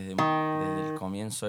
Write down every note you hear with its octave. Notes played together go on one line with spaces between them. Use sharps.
D#3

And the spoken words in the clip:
desde, desde el comienzo